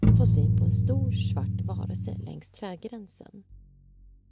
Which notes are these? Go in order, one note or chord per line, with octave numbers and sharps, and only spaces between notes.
A1 F#2